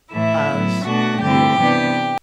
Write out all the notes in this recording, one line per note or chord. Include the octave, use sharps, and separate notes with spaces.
A2 E3 A3 E4 E5
A2 F#3 B3
B2 A3 D4 F#4 F#5
G2 D3 A3 C4 E4 G4 G5
C3 E3 B3 D4